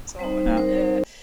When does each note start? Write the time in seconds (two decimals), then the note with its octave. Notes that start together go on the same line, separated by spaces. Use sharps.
0.19 G3 C4 D#4 C5
0.50 A#4
0.58 C5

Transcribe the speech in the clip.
So, und ja. äh,